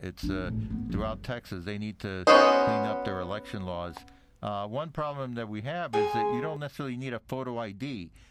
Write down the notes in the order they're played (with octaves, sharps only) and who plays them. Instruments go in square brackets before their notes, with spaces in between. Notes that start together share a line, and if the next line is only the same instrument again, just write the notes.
[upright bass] D4
G#1 A2
A#3 B3
F#1 F#2
[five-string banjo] B3 C#4 F#4 C5 D#5
[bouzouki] G#3 G#5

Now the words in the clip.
It's uh, throughout Texas, they need to clean up their election laws. Uh, one problem that we have is that you don't necessarily need a photo ID.